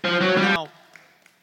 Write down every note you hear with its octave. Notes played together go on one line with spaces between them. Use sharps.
F3
F#3
G3